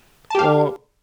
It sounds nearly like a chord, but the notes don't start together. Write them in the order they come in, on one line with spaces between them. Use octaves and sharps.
A5 G4 F5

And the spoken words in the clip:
Och